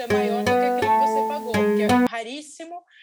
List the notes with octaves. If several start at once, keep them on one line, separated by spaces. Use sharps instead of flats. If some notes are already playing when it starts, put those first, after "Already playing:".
G#3
B3
A3
G#3
B3